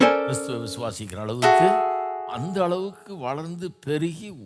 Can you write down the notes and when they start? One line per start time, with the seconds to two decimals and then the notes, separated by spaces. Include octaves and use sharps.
0.01 C#4 A4 A#4 C5 D5 G#5
1.42 F#4 G#4 A4 E5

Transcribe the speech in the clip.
கிறிஸ்துவ விசுவாசிக்கிற அளவுக்கு அந்த அளவுக்கு வளர்ந்து பெருகி